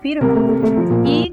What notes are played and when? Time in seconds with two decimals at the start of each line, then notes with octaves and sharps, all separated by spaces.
0.21 C3 A#4
0.35 A3
0.48 A3
0.63 A3
0.77 F3
0.90 A#2
1.05 A#2